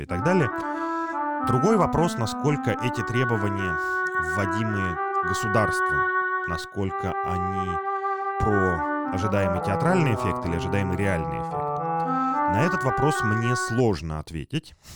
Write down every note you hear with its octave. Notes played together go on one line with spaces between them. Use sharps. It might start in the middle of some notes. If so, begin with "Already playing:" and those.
C4
D4
F#4
E4
D4
E4
E4
D4
C4
B3
A3
B3
C4
D4
F#4
F#4
E4
F#4
E4
E4
F#4
G4
G4
F#4
G4
G4
G4
F#4
D4
C4
F#3
G3
D3
E3
C3
B2
C3
E3
D3
E3
C4
D4
F#4
G4
G4
F#4
F#4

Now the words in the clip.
и так далее. Другой вопрос, насколько эти требования, вводимые государством, насколько они про ожидаемый театральный эффект или ожидаемый реальный эффект. На этот вопрос мне сложно ответить,